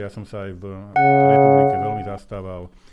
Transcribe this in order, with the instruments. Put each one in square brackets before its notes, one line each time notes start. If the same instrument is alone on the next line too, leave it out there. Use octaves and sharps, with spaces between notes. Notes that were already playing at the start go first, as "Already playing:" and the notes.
[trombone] C#3 [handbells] F#5